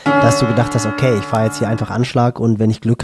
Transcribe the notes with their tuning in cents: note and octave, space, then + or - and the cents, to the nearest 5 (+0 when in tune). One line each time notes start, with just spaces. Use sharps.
D3 +0 C#4 +25